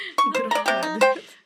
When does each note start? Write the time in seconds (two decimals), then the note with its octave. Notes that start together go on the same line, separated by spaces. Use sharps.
0.18 C#6
0.35 C5
0.51 D5 A#5
0.66 C3 G4
0.83 D#4
1.01 C5 G5